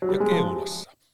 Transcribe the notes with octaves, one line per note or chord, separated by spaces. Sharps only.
F#3
G3
G#3
F3